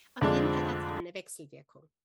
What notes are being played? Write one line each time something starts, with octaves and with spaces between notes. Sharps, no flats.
F2 D3 G#3 D4 F4